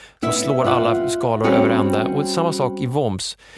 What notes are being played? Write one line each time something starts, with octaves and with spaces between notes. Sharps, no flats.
B3 E4 E5
F4 E5 F#5
G3 C4 C#4 F#4 G#4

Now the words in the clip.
som slår alla skalor över ända. Och samma sak i Voms